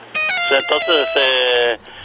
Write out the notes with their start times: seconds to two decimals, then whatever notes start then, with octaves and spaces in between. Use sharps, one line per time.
0.16 D#5
0.29 F#5
0.38 F5
0.60 F5
0.82 E5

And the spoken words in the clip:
Entonces, eh,